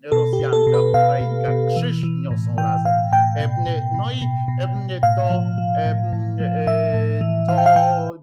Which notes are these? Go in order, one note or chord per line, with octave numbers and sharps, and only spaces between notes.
B2 A4
G4
B2
A4
B2
B4
B2 F5
B2
B2
E3
E3
A2
E3 G5
A2 F5
A2 G5
B2
B2
B2
B2
B2
B2
A2 F5
F3
F3
A2
A2
F3
A2 E5
A2
E3
E3 F5
G5
F5
E3 G5